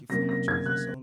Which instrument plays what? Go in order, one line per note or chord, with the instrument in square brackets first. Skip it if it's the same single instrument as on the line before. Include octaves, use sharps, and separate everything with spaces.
[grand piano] C3 F#3 A#3 C#4 A#6
A#6
G#6
F#6